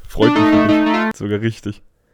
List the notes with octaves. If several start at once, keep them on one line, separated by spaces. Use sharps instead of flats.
D4
A3 D#4
A3
A3 D#4
A3
F4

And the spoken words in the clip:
Freut mich für dich. Sogar richtig.